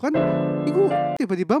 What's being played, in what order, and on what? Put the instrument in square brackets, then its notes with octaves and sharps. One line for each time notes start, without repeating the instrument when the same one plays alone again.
[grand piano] D3 F3 G#3 B3 D4 C5 E5
D5 F5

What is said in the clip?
kan itu tiba-tiba